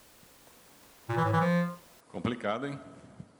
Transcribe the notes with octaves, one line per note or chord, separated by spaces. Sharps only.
A#2
E3
A2
E3
F3